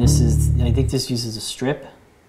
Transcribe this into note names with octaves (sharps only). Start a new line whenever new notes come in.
D1 D3